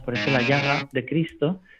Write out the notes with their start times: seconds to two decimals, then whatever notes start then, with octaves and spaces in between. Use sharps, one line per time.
0.16 G#2
0.27 A2
0.39 A#2
0.51 B2
0.63 C#3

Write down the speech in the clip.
Por eso la llaga de Cristo